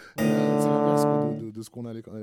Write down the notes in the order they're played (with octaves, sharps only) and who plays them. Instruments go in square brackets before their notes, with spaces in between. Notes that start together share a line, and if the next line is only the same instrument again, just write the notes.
[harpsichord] A2 D#3 D#5 [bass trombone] D3